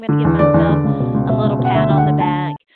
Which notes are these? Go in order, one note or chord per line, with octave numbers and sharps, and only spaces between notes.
D3
E2
D3 D5
E2
D3
C#2
B2
C#2
B2 E5
C#2
B2
F#5
D2 E5
D3 G5
F#5
D2
D3 A5